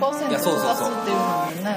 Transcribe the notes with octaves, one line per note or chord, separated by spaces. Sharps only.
D4
D4
C5
C#4
A4
A#3
F4
C#4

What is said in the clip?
100%いやそうそうそう。育つっていうのもね。